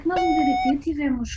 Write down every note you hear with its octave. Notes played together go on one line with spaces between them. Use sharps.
F#5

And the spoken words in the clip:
que nós no DDT tivemos